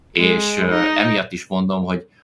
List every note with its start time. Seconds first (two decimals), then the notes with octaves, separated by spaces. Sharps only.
0.18 G#3
0.70 D#4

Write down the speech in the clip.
és emiatt is mondom, hogy